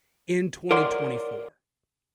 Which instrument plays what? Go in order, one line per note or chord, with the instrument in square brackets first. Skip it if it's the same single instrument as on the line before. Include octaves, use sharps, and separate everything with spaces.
[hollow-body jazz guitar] A#4 C#5 D5 F#5 C6